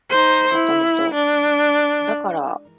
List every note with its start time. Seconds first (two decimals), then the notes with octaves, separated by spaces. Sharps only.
0.10 D#4 C5
0.53 E4
1.14 D4